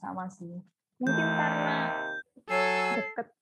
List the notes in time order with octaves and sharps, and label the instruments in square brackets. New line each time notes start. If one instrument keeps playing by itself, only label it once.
[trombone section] D#2 C3 [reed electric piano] E3 A3 [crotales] G6
[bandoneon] F#3 G#5 E6 [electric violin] A4 [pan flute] C#5 [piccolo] C7